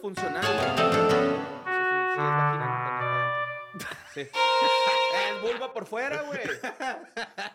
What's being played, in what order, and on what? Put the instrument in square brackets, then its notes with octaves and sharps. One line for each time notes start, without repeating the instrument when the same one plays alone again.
[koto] F#4
G#4 C#5 F#5 G#5 A5
C3 B3 F5
F3 A3 C4 A4 D5 D#5
D4 A4
B3 C#4 F#4
[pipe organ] F#4
D3
B2
D5
[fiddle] A#4 C5